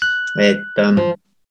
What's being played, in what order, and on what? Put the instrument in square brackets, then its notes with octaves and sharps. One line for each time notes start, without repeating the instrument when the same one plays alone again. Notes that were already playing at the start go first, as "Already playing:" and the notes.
[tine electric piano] F#6
[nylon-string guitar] F3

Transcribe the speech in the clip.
et ähm,